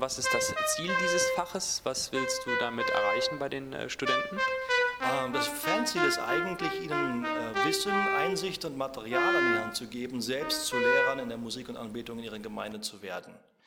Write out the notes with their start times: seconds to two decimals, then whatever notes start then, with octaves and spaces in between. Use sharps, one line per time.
0.25 C5
0.56 D#5
0.88 C5
2.15 C5
2.47 B4
2.79 C5
4.06 D5
4.37 C5
4.69 B4
5.00 C4
5.33 D4
5.64 D#4
5.96 F4
6.27 F4
6.59 G4
6.91 F4
7.23 D#4
7.54 G4
7.87 G4
9.13 F4
10.40 D#4
10.72 B4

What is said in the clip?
Was ist das Ziel dieses Faches? Was willst du damit erreichen bei den äh, Studenten? Ähm, das Fernziel ist eigentlich, ihnen äh, Wissen, Einsicht und Material an die Hand zu geben, selbst zu Lehrern in der Musik und Anbetung in ihren Gemeinden zu werden.